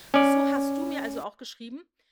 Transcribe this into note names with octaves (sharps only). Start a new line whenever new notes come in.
C#4 D5